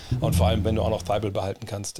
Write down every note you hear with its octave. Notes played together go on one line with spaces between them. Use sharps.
B2
D#3
F2